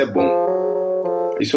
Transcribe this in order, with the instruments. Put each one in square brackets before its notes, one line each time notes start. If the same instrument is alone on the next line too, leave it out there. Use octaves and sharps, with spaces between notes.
[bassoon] F3 [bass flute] G#4
[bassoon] F#3
[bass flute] G#4
[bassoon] F#3
[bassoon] F3 [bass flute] A4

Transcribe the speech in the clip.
é bom. Isso